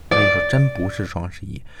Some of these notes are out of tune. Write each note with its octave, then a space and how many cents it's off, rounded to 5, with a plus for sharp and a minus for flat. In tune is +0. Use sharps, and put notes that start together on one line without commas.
D5 -10